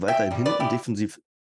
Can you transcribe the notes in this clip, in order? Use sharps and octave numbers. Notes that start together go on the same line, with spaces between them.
E5 G5
C3 G3
B4 D5
E4 G4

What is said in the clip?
weiterhin hinten defensiv